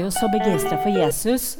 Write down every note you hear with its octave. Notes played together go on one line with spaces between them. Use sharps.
F#5
A3
G4
F#5
A#4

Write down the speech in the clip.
jo så begeistra for Jesus,